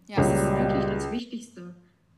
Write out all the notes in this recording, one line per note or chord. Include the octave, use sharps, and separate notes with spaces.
C#2 A#2 F#3 G3